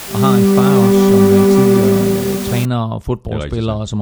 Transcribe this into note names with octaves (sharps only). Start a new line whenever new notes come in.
G3 B3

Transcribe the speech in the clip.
Og har en far også, som er tidligere øh, træner og er fodboldspiller, og som